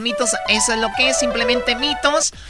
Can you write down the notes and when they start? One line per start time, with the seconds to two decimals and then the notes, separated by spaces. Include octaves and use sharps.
0.09 D5
0.22 E5
0.34 F#5
0.46 C6
0.53 A5
0.58 B5
0.70 A5
0.82 G5
0.94 F#5
1.02 D5
1.06 E5
1.18 D5
1.30 C5
1.42 B4
1.55 E5
1.67 F#5
1.79 A5
1.91 F#5
2.04 D5